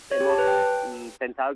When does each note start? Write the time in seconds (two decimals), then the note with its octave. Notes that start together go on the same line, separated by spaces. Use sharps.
0.11 C#5
0.20 G4
0.29 A5
0.39 B4
0.48 G5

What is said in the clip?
hemos mm, pensado